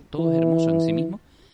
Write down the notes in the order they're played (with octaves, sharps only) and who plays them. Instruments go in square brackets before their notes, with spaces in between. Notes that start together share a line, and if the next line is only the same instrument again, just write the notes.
[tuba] E3